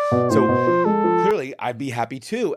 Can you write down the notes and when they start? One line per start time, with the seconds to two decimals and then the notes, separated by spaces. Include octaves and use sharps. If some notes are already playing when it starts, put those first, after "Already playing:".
Already playing: D5
0.12 B2
0.30 A2 C5
0.48 B2
0.67 F3
0.85 G#3 A4
1.04 F3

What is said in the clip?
So clearly I'd be happy too.